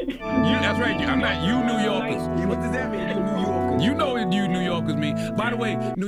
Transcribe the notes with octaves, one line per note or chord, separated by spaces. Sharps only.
F#2 D3 A3 E4 A5 D6
E2 D3 B3 E4
E5 A5
D3 B3 E4 D5 F#5
A4 D5
E2 E3 B3 E4 F#4 B4
D3 A3 D4 E4 A4
F#2 F#3 B3 E4 F#4 B4
E4 A4
D3 B3 D4 F#4
A2 E3 A3 E4
B2 A3 E4
F#4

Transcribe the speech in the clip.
You, that's right. I'm not you New Yorkers. Yeah, what does that mean, you New Yorkers? You know what you New Yorkers mean. By the way, New